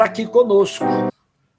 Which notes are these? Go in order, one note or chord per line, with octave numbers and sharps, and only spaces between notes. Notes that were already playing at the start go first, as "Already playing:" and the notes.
Already playing: A2 F#3
B2 G3 C4 D#4 F#4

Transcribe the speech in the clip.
aqui conosco.